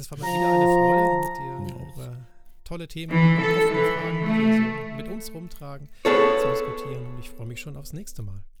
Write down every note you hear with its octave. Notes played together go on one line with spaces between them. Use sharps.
F3 A#5
E3
A4
E3
A3
B3 G#4 A4 C#5